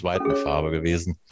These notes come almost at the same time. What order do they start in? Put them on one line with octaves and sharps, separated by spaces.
A4 C#4 G#4 C#5